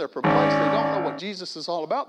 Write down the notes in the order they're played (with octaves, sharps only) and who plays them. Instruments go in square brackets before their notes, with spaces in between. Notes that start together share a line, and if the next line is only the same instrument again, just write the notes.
[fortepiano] G#1 [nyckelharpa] C#4 D5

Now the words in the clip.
They're perplexed. They don't know what Jesus is all about.